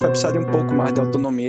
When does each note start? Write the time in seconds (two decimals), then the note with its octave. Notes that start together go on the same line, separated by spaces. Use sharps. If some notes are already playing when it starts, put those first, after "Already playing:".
0.01 B2 C5
0.24 B2
0.48 B2
0.71 B2 B4
0.95 B2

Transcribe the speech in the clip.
vai precisar de um pouco mais de autonomia